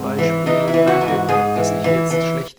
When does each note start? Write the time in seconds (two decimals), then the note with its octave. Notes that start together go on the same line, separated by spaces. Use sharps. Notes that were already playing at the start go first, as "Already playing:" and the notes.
Already playing: G#2 C4
0.19 E3
0.46 E3 D#4
0.68 E4
0.74 E3
0.87 F#4
1.01 G#2
1.08 F#4
1.29 G#2 G#4
1.56 E3
1.84 E3
2.11 E3